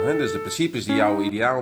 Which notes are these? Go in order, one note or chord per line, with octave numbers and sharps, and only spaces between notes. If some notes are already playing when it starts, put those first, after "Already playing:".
Already playing: A4
C#4
D#4